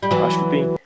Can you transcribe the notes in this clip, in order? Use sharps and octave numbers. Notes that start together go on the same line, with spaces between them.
G3
E3 F#3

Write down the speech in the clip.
eu acho que tem